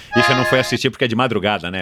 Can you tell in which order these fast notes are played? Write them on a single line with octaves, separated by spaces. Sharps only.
G#5 D#5 F4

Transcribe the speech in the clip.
E você não foi assistir porque é de madrugada, né?